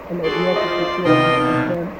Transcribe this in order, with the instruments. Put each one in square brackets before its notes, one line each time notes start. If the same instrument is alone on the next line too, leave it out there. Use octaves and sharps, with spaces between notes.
[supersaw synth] F#4 G#4 A4 [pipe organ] D5 C6
[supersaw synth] F4 C5 [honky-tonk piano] D#5
[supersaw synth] C3 F6 [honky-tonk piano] D#3 [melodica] B3 A5 [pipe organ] D#5 G5 C6
[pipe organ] B2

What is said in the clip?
الأبيات في سورة هشام